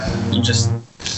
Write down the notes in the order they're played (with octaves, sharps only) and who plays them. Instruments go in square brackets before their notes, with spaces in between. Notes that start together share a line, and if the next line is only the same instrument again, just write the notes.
[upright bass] G2 [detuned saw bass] A#2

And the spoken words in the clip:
You just